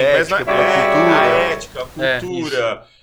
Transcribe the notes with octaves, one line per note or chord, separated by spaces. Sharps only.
C#3 G3 F#4 C#5 D5 E5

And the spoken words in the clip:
Ética, mas não- é, cultura. A ética, a É, cultura.